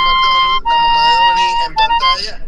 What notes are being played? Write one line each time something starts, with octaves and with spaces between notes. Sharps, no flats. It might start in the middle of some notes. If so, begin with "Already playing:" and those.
Already playing: C6
A#5
A5
A#5
C6